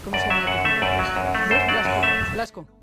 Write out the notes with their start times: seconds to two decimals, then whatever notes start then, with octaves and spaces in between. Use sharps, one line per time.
0.13 F#2 D5
0.30 F#3 E5
0.47 F#2 F#5
0.65 A3 E5
0.82 F#2 D5
0.99 F#3
1.16 F#2
1.35 A3
1.51 F#2 C5
1.69 F#3 D5
1.85 F#2
2.03 A3 E5